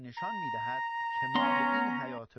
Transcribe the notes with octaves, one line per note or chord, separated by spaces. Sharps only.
A#5
B3 C#4 F#5 C6